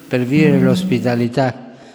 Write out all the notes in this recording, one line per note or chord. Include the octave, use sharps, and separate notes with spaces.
F#3
F3
F#3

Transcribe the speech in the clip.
per vivere l'ospitalità,